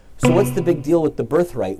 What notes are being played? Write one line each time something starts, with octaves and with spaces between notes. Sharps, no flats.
C3 B3